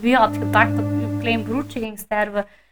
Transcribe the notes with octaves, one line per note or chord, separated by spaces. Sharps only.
G#2 D4